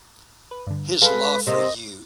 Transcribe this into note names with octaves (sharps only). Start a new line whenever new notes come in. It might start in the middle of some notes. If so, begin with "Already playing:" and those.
B4
G2 D3
G#3 A4 B4 F5
C3 A#3 D#5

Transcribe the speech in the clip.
His love for you